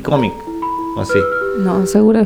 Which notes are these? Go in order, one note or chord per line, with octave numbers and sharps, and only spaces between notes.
A4 A#5
E4
B5
E4
B4 F6
E6
F6
G4
G4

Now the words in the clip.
cómic. ¿O sí? No, seguro